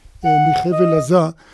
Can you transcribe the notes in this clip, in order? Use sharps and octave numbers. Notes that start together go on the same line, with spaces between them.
F#5
D#5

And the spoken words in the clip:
מחבל עזה,